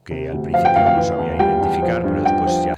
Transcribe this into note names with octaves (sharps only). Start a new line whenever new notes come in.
C3
D2
F3 F5
G5
D2 F5
F5
E3
E2
G3 G5
E2
F3
G2
G2 G5
F3